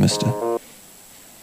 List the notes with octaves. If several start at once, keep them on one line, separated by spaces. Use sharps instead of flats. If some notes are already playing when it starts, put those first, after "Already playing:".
G#2
A#2